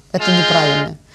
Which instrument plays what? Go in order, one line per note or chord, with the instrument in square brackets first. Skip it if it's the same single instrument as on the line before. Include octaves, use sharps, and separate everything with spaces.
[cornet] G#3 [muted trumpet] F4 [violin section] F6 G6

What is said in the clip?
Это неправильно.